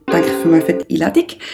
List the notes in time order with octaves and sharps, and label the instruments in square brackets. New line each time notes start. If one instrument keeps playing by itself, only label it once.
[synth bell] C#4 G4 A4 C5